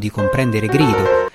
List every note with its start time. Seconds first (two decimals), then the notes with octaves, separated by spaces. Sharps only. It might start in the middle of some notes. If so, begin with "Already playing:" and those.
0.18 C5
0.69 F#4
0.81 A4
0.93 A#4
1.06 C5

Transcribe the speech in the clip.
di comprendere Grido